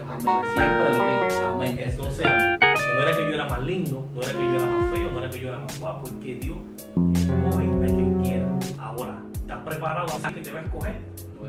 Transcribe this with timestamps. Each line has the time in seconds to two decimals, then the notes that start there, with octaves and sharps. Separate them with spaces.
0.27 F#4 A#5
0.43 A#4
0.57 A#2 G5
1.00 G3
1.21 F#3
2.25 F4 G5
2.62 G#4 A#4 F#5
2.75 D5 D#5
4.35 F4
6.97 F2
7.29 C3 F#3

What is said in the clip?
Amén. Siempre lo digo. Amén. Entonces, Amén. porque no era que yo era más lindo, no era que yo era más feo, no era que yo era más guapo, es que Dios escoge al que Él quiera. Ahora, ¿estás preparado así que te va a escoger?